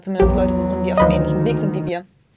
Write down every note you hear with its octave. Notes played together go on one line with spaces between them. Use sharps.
A#1 E2 F#3 G4
D2 D#3 F3 B4 D#5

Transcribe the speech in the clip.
zumindest Leute suchen, die auf einem ähnlichen Weg sind wie wir,